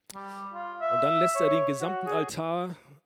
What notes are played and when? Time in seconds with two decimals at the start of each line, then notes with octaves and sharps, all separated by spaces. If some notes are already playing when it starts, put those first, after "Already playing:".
0.14 G3
0.54 F4
0.81 E5
1.35 C#5
1.81 F#4
2.07 G#4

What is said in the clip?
Und dann lässt er den gesamten Altar